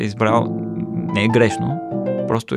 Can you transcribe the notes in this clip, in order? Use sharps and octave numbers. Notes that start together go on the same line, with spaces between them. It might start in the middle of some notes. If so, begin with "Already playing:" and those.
Already playing: C2
A1 A2 F3
B5
A5
G5
F5
C2 B2 G3 D5
C5
D5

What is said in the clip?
избрал, не е грешно, просто